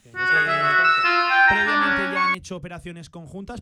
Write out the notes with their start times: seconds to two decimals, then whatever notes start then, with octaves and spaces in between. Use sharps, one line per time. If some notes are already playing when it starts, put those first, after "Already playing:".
0.16 F#4
0.34 G#4
0.47 E5
0.63 F#4
0.84 E6
1.04 F4
1.30 G5
1.47 A#5
1.67 D4
1.80 C#4
2.16 C#6